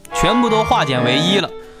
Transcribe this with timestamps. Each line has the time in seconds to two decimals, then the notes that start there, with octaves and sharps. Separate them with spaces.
0.11 B4 F5 G#5 C#6
0.48 D#3 A#4 C6 D6
0.94 D3 A#3 C4 D#5 G#5 G#6